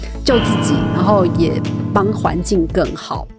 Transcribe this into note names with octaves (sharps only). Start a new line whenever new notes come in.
G2 A#2 D3 E3 G#3